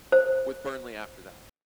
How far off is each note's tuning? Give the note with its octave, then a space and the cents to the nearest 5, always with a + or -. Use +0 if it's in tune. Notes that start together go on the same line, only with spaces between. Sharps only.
C5 +5